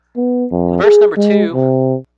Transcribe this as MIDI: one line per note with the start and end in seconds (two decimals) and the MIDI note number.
0.16 0.46 59
0.51 0.81 41
0.83 1.09 68
1.17 1.44 56
1.53 1.95 48